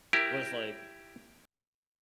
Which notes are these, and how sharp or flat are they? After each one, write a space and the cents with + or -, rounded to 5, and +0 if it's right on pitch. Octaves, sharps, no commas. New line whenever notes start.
E4 +10 G4 +0 A#4 +0